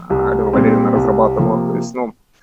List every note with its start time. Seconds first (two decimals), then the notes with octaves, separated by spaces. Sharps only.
0.10 C2
0.53 A#2 G3 C4
0.95 C2
1.37 C3 F3 A#3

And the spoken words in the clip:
Алена Валерьевна разрабатывала. То есть, ну,